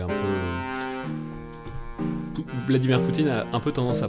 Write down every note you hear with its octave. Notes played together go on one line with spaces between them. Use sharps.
C3 G#3 D4 G#4 D5
A#2 D#3 A#3 D#4
D3 F3 A#3 D#4 G4
C3
C3 F3 C4 G4 A#4
A#2
D#3 G#3 D#4 A#4 D5